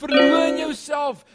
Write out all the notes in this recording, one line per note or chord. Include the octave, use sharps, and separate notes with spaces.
C#4 F4 C5 D5